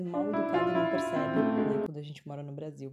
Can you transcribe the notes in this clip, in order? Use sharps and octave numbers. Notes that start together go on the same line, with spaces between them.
D4
E4
F4
E4
E4
C4
A3
G#3